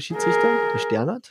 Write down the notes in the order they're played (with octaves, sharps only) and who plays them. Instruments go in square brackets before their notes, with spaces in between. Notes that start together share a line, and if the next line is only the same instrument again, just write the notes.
[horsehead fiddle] G#4 A#4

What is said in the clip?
Schiedsrichter, der Sternert.